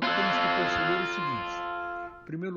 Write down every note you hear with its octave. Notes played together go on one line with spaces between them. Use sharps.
F4 A4